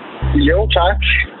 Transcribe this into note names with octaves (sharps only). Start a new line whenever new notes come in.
C2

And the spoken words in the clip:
Jo, tak.